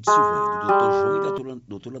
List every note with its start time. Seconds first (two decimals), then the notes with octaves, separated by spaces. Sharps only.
0.07 G#3
0.69 G3